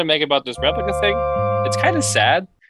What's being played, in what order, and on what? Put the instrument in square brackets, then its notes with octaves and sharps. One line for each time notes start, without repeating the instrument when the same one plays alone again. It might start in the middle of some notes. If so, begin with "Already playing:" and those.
[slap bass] D2 [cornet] C5 [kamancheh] F5 D6
[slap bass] G#2 G3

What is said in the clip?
to make about this Replika thing, it's kind of sad